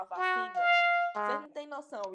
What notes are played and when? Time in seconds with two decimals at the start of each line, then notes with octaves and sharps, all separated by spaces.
0.17 F#4
0.56 F5
1.15 G#3